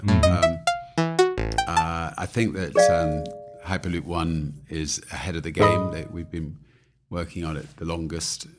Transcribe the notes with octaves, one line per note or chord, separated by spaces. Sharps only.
A2
D#5
E5
F5
E3
F#4
A1
G5
A5
G#4 D5 F5
G#2 G#4 A4 D#5 B5 D#6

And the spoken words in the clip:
Mm -hmm. um, uh, I think that um, Hyperloop One is ahead of the game. That we've been working on it the longest.